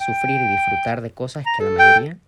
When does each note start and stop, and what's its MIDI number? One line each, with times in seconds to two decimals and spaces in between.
0.01 0.94 79
1.46 1.57 82
1.60 2.03 69
1.79 1.97 79